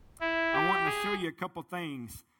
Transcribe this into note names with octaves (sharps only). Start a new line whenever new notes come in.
E4
G4
G#4